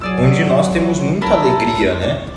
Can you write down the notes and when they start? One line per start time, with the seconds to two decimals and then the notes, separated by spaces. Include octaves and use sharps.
0.01 F#3 G#4 D5 E6
1.21 E4 A4 A#4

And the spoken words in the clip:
onde nós temos muita alegria, né?